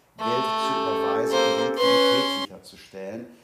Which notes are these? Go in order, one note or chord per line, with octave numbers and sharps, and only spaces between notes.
A3
C#4 G4 A4
A#3 C5
C#4 B4 C6